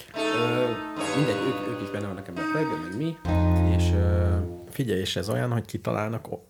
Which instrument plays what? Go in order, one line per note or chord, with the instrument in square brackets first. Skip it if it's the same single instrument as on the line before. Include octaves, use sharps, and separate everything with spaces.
[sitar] A3 D#4 A4
G2 D#4 C#5
D#4
[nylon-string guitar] F2 D#4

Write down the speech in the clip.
Ö, mindegy, ők, ők is benne vannak ebben a projektben, meg mi, és ö, Figyelj, és ez olyan, hogy kitalálnak